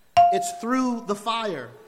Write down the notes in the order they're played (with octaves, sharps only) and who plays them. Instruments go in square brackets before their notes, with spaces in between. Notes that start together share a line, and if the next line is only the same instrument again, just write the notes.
[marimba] F5